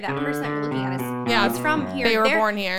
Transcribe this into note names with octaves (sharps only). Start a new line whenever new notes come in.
C#3
D3
D3
C3
B2
A#2
B2
G2
F#2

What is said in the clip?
That person that you're looking at is Yeah, is from here. they were They're- born here.